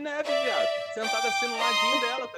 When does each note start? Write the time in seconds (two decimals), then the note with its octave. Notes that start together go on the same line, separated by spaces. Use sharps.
0.24 D5 E5
1.02 G5 D6
1.57 D#5 A#5 C6 D#6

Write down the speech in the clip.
Neve, viado. Sentada assim no ladinho dela, tá